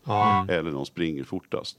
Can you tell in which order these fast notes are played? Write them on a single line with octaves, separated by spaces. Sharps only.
F#5 B5 C#6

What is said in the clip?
Ja. Eller de springer fortast.